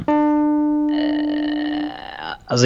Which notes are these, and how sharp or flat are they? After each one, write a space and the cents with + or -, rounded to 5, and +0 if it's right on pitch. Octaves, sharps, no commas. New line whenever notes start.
D4 +30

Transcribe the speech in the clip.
Eh, alltså